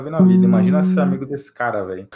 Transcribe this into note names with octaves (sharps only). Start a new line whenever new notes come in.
F#3